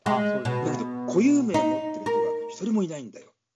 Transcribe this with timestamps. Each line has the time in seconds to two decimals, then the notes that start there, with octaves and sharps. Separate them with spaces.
0.06 G#3
0.45 B2
1.54 D#4
2.06 A#4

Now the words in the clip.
あそうですねだけど。、固有名持ってる人が一人もいないんだよ。